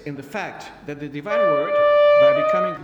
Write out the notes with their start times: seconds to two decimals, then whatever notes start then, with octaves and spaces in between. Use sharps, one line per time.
1.30 D5
1.64 D5
2.35 D#5